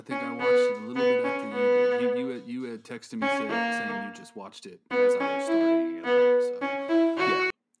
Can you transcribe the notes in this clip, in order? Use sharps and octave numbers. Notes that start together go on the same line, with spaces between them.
C#4
B3
B3
C#4
B3
C#4
A#3
B3
C#4
E4
B3
C#4
E4
F#4